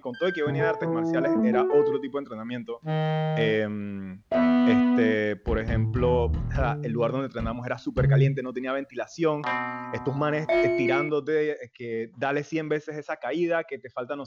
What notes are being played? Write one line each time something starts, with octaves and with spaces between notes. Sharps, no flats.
G6
C#3
A4
E3
E4
A3
F#4
A4
D#3
B3 E5
C#4
A2
D#2
D#1
D3
C4
C#3
B2 C4
F4 E5 C#7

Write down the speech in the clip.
Con todo y que venía de artes marciales, era otro tipo de entrenamiento. Em, este, por ejemplo, el lugar donde entrenamos era súper caliente, no tenía ventilación. Estos manes eh, tirándote eh, que dale 100 veces esa caída, que te falta no